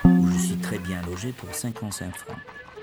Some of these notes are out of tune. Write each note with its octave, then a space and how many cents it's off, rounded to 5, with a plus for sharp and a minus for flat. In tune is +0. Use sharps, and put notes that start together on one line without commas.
F3 +40 C4 +5